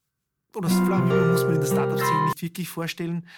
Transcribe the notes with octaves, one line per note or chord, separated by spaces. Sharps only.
F#3 B3 F4
C3
G4 A#4 D5
G3 A#4
B5 C6 E6 G6 A6 A#6